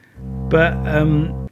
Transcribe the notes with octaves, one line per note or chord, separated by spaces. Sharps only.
C2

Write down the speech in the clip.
but um,